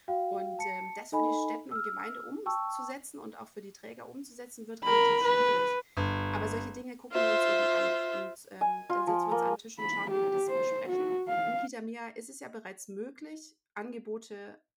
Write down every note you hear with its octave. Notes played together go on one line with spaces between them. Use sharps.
F#4 F5 G5
A5 C#7
D#4 A4 D#5 G#5 B5
E6 F6
G5 A5 C#6 E6
A#4 B5
B4
G1
F4 C5 E5
G#5
F4
F3
A#3
B5
G4
C5
F#4
F5